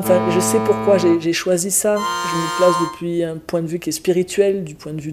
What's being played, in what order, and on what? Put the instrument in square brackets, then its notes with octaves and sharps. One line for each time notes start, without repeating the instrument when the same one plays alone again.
[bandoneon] A2
[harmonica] F3 A#4 C6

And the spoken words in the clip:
Enfin, je sais pourquoi j'ai choisi ça. Je me place depuis un point de vue qui est spirituel, du point de vue